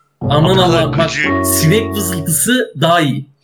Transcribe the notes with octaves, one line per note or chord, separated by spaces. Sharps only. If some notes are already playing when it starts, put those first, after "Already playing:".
C2 A2
F#2 E4 C#6 A#6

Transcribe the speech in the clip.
Aman Allah'ım bak sinek vızıltısı daha iyi.